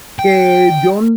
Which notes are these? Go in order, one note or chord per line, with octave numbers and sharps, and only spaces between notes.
G5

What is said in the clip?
que yo,